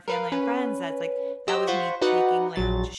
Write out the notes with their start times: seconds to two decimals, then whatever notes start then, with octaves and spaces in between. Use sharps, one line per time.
0.08 A#4 B4 F5
0.32 C#4 B4
1.48 G4 C5 D#5 E6
1.67 F4 C5 F#5 B5 C#6
2.01 D#4 F#4 B4 D5 D#5 F#5
2.56 A#1 F#3 A6